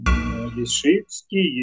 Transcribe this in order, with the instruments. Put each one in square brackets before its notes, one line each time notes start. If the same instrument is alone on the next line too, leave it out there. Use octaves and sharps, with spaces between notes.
[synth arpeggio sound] B1 C#6 F6 B6 D7 E7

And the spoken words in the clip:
э, есть шиитский,